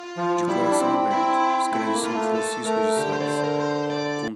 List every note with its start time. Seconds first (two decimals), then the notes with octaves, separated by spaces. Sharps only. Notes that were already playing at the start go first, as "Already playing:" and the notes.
Already playing: F4
0.17 F3
0.48 G3 E4
0.71 D4
0.80 C4
1.11 E4
1.72 A3 E4
1.93 A#3
2.04 F4
2.14 A3
2.35 A4
2.65 A3 A#4
2.97 D3 G4
3.12 C5
3.22 D5
3.28 C5
3.44 A#4
3.60 C5
3.90 D5